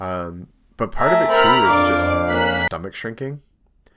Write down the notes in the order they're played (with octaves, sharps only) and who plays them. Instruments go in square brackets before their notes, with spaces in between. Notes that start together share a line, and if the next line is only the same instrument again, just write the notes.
[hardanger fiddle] A3 G#5 [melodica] E5 A#5
[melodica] C4 A4 [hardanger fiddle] A#4 [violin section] A#5 B5 F6
[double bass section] F2 [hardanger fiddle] D4 [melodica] F5 [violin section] D6
[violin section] A#3 F#6 B6 [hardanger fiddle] C#4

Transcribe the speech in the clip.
Um, but part of it too is just stomach shrinking.